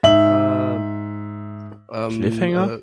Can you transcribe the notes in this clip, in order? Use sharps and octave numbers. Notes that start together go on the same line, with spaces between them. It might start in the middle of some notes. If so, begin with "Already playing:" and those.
G#2 E5 F#7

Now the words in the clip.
äh, ähm, Cliffhanger?